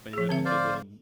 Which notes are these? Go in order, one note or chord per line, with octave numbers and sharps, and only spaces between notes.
F3 G#4
D3 C4 E5
C5 D5 F5